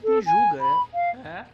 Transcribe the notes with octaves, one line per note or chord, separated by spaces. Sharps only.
A4
G#5
B5
F5